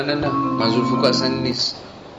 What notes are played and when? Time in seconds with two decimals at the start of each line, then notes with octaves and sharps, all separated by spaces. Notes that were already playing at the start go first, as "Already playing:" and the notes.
Already playing: C3
0.09 E4
0.18 F3
0.26 C#4
0.43 C3 C4
0.60 A#3
0.68 F3
0.77 C4
0.94 C3 E4
1.21 F2